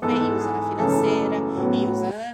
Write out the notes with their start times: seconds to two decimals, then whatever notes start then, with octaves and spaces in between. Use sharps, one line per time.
0.02 G#2 E3 G#3 B3 A4
0.40 G#4
0.78 F#2 C#3 E3 A3 A4
1.56 A2 F#3 B3